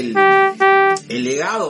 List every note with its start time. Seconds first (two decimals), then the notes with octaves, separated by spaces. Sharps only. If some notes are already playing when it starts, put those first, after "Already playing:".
0.16 G4
0.61 G4